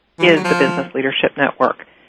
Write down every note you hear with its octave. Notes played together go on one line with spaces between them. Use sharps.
E3
G3
F#3
F3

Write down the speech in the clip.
is the Business Leadership Network.